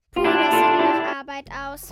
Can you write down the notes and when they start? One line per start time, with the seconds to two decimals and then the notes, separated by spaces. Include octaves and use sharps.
0.16 F4
0.25 D4 E4 G4
0.52 F4 A4
0.79 E4 G4